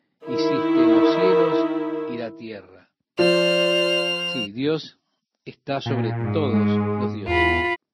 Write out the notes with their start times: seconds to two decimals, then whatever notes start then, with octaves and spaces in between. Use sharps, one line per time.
0.24 D#3 E4
3.19 F3 C5 D5 F6
5.86 A#2
6.19 G#2
6.53 G#3
7.27 E2 F4 B5